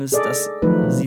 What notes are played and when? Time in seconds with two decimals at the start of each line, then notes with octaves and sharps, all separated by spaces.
0.12 G#4 A4 D5 D#5
0.62 D#3 F3 F#3 A3 D#4 B4
0.83 B2